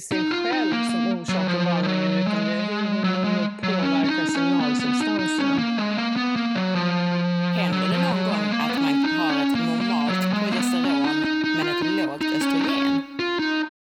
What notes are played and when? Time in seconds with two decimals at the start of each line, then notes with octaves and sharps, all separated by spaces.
0.12 D#4
0.31 F4
0.51 D#4
0.71 A#3
0.90 A#3
1.29 F#3
1.48 F3
1.83 F3
1.87 F#3
2.27 G#3
3.04 F#3
3.24 G#3
3.63 F#3
3.82 C#4
4.04 C#4
4.09 D#4
4.29 D#4
4.35 C#4
4.60 B3
4.80 B3
5.00 D#4
5.19 D#4
5.39 C#4
5.58 A#3
5.77 G#3
5.97 A#3
6.16 B3
6.36 A#3
6.55 F#3
6.75 F3
7.72 F#3
7.92 F3
8.12 F#3
8.31 G#3
8.51 A#3
8.70 B3
8.77 C#4
9.03 D#4
9.29 C#4
9.55 A#3
9.81 A#3
10.07 F#3
10.33 G#3
10.52 A#3
10.59 B3
10.85 C#4
11.04 D#4
11.25 D#4
11.44 D#4
11.62 F4
11.82 D#4
12.21 D#4
12.41 C#4
12.59 D#4
12.68 C#4
13.19 F4
13.39 D#4